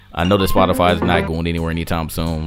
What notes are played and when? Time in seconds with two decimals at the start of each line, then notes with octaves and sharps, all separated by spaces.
0.25 F7
0.40 C6
0.57 B3
0.72 C4
0.86 G#3
1.02 A#2
1.14 G3